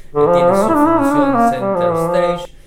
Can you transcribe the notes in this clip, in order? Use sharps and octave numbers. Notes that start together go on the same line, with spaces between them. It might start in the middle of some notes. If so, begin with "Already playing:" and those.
D3
F3
F3
G3
A3
E4
D4
E4
C#4
D4
C#4
A#3
G3
F3
E3
F3